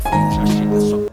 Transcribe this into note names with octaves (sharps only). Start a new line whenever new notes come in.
G#5
G#1 A#5
G#2
G#3